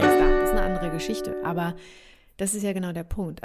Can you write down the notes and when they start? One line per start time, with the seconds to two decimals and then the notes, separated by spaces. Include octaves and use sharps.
0.01 D4 F#4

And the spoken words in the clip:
längst da, das ist eine andere Geschichte, aber das ist ja genau der Punkt.